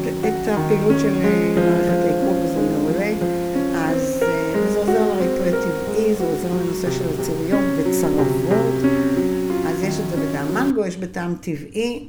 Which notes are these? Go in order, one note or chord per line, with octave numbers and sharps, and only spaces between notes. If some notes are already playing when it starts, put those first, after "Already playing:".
Already playing: D#3 F#3 C#4
F#4
D#3
C#4
G#3
F3
F3
C#4
G#3
F3
F3
C#4
C4
A#4
G#3
F#4
C4
A#4
G#3
F#4
F#3
C3
C3
C#4
F#3
C3
C3
C#4
F#3
F4
D#3
C#4
F#3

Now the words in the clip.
את הפעילות של אה, מערכת העיכול וזה מעולה. אז, אה, וזה עוזר לריפוי הטבעי, זה עוזר לנושא של עציריות וצרבות. אז יש את זה בטעם מנגו, יש בטעם טבעי.